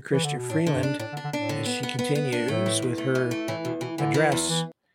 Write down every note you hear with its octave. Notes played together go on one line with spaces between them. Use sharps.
E3
D3
B2
A2 D4
D3
G2
D4
A2 D4
D3
D4
D3
A2 D4
D3
B3
B3
B3
B3
D4
A2 A3
E3
E2
A3
E3
A3
A2 E3
E2 B2
B2 E3
D3 E3
E3
E2
E3